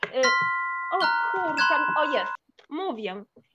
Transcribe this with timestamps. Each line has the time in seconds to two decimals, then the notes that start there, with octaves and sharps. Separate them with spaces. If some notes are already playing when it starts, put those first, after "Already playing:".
0.23 C6 F6 A#6 B6
1.01 A#5 F6 F#6 G7
1.57 B5 C6 F#6 G#6 E7